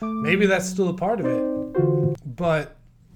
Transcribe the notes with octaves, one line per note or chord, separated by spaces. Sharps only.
A3 D6
F#3
C4 D#4 C5 D5
D3 E3 F4 F#4 C5